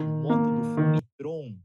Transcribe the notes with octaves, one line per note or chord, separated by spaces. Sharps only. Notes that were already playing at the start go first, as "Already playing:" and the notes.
Already playing: D#3
A#3
D#3